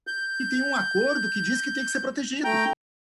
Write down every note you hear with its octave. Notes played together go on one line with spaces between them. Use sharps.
G6
A3 G5 A#5 G6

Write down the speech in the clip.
que tem um acordo que diz que tem que ser protegido.